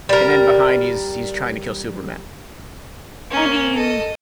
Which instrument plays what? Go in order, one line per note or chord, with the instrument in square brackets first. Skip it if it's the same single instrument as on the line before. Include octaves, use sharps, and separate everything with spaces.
[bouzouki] G3 A#4
[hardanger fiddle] A#3 C#4
A4 D#5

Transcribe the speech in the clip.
and then behind he's he's trying to kill Superman. I mean,